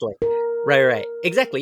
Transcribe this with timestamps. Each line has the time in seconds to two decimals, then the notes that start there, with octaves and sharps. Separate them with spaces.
0.22 A#4